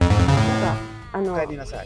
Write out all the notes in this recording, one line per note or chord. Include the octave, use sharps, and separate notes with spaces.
F2
G#2
F2
C#3
A2